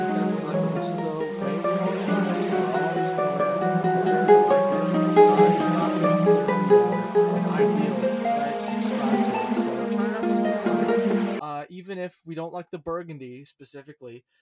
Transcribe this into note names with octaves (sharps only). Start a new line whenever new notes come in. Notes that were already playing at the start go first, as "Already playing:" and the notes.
Already playing: F#3 G#3 F#4
D#4
E3 F#3 A#4
C#5
F4
A#4
F3 G3 A#4
D5
F#3 G#3 D5
A#4
D4
F4
E3 F#3 F#4
F#4
E3 F#3 F#4
D5
F3 G3 D5
F#4
F#3 G#3 F#4
F#4
F3 G3 G#4
C#5
D#4
D#4
E3 F#3 G#4
G#4
E3 F#3 D#4
D#4
F3 G3 D5
G#4
B4
G#4
G3 A3 B4
G#4
B4
G#4
G#3 A#3 A5
C5
F5
A5
A3 B3 A5
C5
A3 B3 G4
A5
G#3 A#3 F4
A#4
A#4
F4
G3 A3 D#5
F4
G#3 A#3 A#4
F4